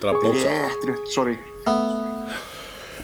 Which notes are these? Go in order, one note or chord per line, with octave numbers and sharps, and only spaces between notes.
G#4 C#6
A3 B3